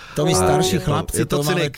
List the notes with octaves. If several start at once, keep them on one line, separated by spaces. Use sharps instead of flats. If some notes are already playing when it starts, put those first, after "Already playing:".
F#3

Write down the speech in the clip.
To my starší je to- chlapci je to to, máme cynik.